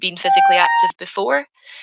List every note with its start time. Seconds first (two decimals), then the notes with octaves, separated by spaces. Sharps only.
0.24 G5
0.60 A#5